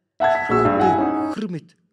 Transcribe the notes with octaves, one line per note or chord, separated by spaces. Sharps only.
E5 F#5 A5 G#6
B6
A#1 G#3 F#4 E6
G2
E4 F#5 G#5
C#4 D#4